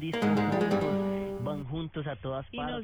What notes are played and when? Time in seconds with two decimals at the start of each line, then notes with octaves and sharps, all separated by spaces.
0.13 A#3
0.22 G#2 G#3
0.37 G#2 G#3
0.52 G3
0.61 G#3
0.71 G2 G3
0.81 G3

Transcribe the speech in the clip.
disco juntos, van juntos a todas Y no partes.